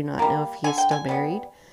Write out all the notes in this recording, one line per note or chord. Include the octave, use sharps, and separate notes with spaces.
G3 A#3
D3 G#5
G5
G#5
G3 B3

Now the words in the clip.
not know if he is still married,